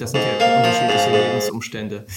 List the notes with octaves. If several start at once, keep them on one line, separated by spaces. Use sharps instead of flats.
G#2
A#3
F3
G#2
G#2